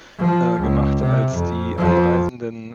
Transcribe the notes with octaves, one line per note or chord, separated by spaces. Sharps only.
F3
C#2
C3
F2
F2 F3